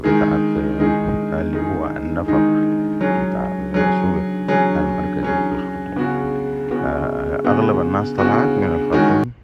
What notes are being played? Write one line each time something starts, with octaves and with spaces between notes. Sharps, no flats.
D#3 G#3 D#4 G#4
D#3 G#3 D#4 G#4
D#3 G#3 D#4 G#4
D#3 G#3 D#4 G#4
F#3 C#4 G#4
F#3 C#4 G#4
F#3 C#4 G#4
F#3 C#4 G#4
C#3 B3 F#4
C#3 B3 F#4
C#3 B3 F#4
C#3 B3 F#4
D#3 G#3 C#4 F#4